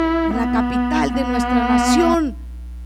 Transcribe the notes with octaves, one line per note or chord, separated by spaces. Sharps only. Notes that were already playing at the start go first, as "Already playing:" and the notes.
Already playing: E4
B3
B3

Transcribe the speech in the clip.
en la capital de nuestra nación.